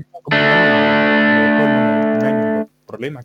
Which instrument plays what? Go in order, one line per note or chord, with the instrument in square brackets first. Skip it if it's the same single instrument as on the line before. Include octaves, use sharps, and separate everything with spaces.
[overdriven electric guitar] A3 D4